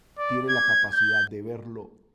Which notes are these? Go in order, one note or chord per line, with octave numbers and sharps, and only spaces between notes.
D5
G#6
G6